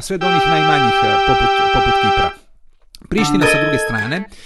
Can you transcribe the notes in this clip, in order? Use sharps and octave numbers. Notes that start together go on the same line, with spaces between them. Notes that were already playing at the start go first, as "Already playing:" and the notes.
G4 G5 E6
D3
A4 A#4 D#5 G#6
A3